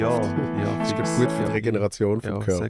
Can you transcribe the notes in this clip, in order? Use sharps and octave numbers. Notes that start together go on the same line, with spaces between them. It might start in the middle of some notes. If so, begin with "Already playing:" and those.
Already playing: E3 A3
B3
E3
E3
A3
E3
C#4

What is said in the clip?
ja, ja. Ich glaube, fix. gut für die Ja, Regeneration vom ja, Körper.